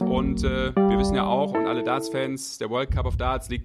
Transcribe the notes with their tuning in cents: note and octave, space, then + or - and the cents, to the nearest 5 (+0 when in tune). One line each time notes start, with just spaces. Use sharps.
F#3 +25 A#3 -15
G3 +0 D5 +0 F5 +0
E4 +0 A4 +20